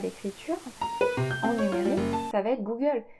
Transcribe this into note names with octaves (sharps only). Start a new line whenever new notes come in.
A#5
B4
C3
G6
C4
C#5
F4
G3
F#1
A5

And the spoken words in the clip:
l'écriture en numérique, ça va être Google.